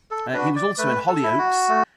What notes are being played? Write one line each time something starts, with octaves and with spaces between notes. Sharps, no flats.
A4
D4 F#4 B4
D5
A3 B4
A4
E4
F#4
A3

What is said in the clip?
Uh, he was also in Hollyoaks.